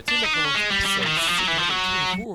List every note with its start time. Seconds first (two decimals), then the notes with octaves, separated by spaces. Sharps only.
0.08 D4
0.23 D#4
0.33 D4
0.45 C#4
0.55 G#3
0.71 G3
0.85 G3
1.06 D#3
1.17 E3
1.27 F3
1.38 F#3
1.48 E3
1.58 F3
1.69 F#3